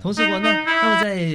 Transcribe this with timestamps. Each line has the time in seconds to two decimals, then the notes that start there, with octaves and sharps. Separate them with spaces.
0.18 D#4
0.43 D#4
0.67 E4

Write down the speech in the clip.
同事过，那那么在